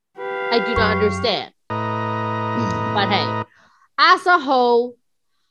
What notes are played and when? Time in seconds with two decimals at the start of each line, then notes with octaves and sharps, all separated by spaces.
0.19 G4 B4 F5
0.76 F#2 C#6
1.70 A2 B4 D#5 A#5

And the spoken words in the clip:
I do not understand. Mm. But hey, as a whole,